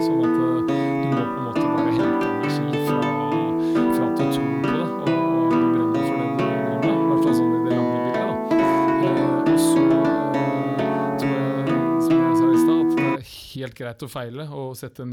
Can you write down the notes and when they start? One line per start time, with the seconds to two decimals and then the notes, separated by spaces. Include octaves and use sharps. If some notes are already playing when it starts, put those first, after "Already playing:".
Already playing: E3 A4
0.23 B3
0.68 C#3
1.12 G3 B3
1.56 E3 D4
1.78 C#4
1.99 G3 B3 D4
2.21 G4
2.43 D3 A4
2.73 A4
2.87 G3 B3
3.02 A4
3.32 E3
3.75 G3 B3
4.19 C#3
4.64 G3 B3
5.07 E3 B4
5.51 G3 B3
5.94 C#3
6.39 F#3 A3
6.82 E3 A4
7.27 B3
7.70 B2
8.14 A3
8.51 E4
8.59 C#3 F#4
8.88 F#4
9.03 F#3 A3
9.17 D4
9.46 E3 D4
9.76 C#4
9.90 A3
10.05 D4
10.34 C#3
10.79 F#3 A3
11.22 C#3
11.67 E3 B3
12.10 E3 E4
12.54 B3
12.97 C#3 B4